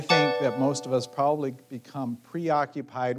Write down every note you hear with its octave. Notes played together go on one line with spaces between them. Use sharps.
B4 D5 F#5 A5 D6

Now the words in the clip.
think that most of us probably become preoccupied